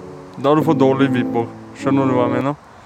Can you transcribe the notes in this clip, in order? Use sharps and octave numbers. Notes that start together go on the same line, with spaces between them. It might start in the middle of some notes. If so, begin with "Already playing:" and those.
Already playing: F#2 D3
A2 E3 C4
G#2 E3 C#4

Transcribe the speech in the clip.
da har du for dårlige vibber. Skjønner du hva jeg mener?